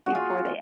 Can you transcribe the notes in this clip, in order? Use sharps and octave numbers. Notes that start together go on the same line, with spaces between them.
F4 F#4 G#4